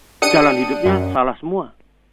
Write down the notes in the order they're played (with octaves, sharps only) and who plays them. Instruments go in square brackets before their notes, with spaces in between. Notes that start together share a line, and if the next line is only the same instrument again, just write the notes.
[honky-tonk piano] D4 G4 [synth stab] D#6 C#7 D#7
[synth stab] F#2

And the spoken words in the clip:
jalan hidupnya salah semua.